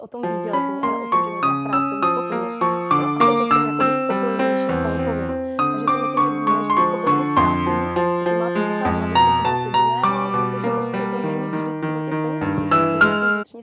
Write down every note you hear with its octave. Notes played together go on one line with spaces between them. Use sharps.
F3
C#4 B5
A#3 C6
F3 C#6
C#3 D#6
C#4 E6
F3 D#6
A#3
F3 C#6
D3 D6
A#3 D6
D3 E6
C4 E6
G3
C4
E2
C4
C4
D3 D#6
C4 D6
D3 C#6
G#3 C#6
C6
F3 C#6
D3 C#6
F2 C6
F3
F3
F3
G#3
F2
B2 A#5
B2 A5
B2 A#5
G3 D6
B2
A#3
G3
D#3
D#3
D#3
D#3
G2
E3 E6
G#3 F6